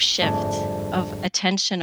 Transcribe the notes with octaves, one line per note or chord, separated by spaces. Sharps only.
G1 F2 G#2 A3 D4 G#4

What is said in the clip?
shifts of attention